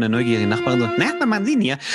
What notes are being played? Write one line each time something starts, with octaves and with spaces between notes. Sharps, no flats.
F4 F5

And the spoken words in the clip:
der neugierigen Nachbarin so, na, was machen Sie denn hier?